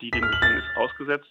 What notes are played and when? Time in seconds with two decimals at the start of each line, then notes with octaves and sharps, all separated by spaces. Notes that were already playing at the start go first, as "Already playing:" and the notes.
0.13 B6
0.23 F6
0.32 F#7
0.42 A6